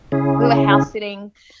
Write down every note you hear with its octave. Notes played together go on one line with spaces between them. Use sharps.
C#3 C#4 E4 G#4